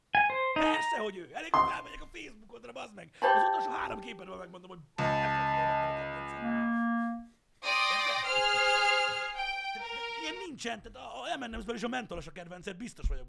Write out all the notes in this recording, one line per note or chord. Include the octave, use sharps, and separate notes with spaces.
G#5
C5
D#4
A#5
C6
G4 C5 A5 B5
C#2 A5
A#3
D5 G5 C6 D#6 A#6
G#4 C5 F6 C7
G5
A#4